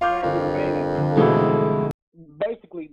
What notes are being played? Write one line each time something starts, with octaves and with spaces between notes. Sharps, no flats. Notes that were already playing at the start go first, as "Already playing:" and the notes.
F4 F5 C#6 D6 G6
G1 F2 A#4
D3 F3 C4
B2 E3 G#3 A3 E4